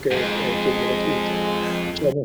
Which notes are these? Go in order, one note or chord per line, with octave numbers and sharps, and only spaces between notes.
F2 G#2 G#3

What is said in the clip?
che è, che è gratuita. Cioè non